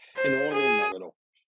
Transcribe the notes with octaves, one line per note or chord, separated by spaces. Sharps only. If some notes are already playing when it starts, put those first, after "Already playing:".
C5
G#4